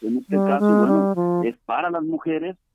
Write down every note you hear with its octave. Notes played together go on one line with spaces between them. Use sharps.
G3
G#3
G3
F3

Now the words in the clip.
En este caso, bueno, es para las mujeres